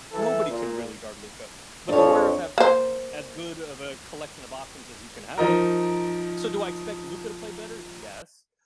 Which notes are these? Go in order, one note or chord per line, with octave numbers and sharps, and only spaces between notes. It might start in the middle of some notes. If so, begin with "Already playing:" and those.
E3 E4 A4
A#2
F2 D4 C#5
A#3 C5
F3 D#4 A#4